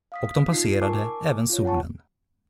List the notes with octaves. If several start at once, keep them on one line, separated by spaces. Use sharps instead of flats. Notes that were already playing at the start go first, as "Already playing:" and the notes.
F5 D#6 B6
D#4 F4 C7
A#4 G#5 A5 C#6 D6
F4 C#5
F#5 G#5 A5 C#6